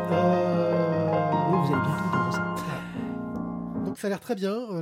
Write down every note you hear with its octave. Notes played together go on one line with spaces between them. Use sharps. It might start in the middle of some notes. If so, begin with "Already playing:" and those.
Already playing: G#2 F3 G#3 C5 D#5 F5 A#5
G#2 C5 F5
D#5
F3 G#3 D#5
C5
G#2 D#5
G#5
C5 F5
F3 G#3 F5 A#5
G#5 C6
G#2 C6 F6
C6 F6
F3 G#3 C6 F6
C6 F6
A#1
A#2 G#3 C4
A#1
A#2 G#3 C4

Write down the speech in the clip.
Euh... Mais vous allez bientôt entendre ça. Donc ça a l'air très bien.